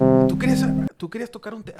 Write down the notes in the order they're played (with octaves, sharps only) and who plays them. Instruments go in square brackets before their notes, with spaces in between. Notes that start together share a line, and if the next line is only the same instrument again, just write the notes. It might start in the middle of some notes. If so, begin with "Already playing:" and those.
Already playing: [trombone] C3 [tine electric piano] D#3 G3 C4
[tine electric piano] D#3 G3 C4